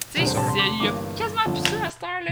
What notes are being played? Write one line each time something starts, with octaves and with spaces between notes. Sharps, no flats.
F1 E2 D3 G3
C5
A5
C6
D6
C6
G1 G2 E3 A#3 D6
G1 F2 D3 F3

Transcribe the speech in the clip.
Tu sais, il y a quasiment plus ça à cette heure, là.